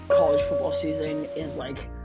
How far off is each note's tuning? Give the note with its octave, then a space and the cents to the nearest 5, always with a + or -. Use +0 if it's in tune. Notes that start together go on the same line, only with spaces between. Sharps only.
C#5 +40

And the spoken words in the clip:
college football season is like